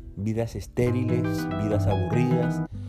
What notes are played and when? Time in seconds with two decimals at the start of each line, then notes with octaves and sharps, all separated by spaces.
0.86 G#2
1.08 E3
1.24 G4
1.38 B3
1.51 E5
1.71 G2
1.91 G#5
2.13 D#3
2.31 E3
2.43 B3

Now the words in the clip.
Vidas estériles, vidas aburridas,